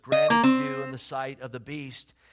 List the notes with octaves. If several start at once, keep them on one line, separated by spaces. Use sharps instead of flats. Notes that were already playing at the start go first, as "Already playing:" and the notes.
D#5
A#3
C4